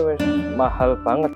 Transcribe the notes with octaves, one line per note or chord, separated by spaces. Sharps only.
D4